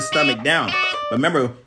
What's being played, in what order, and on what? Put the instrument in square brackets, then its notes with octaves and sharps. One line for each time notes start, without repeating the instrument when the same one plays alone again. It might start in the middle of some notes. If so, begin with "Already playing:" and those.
Already playing: [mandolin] D#5
[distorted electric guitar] F#4
F4
[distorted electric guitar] F#4 [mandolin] D5
[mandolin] D#5
D5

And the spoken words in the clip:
stomach down. But remember,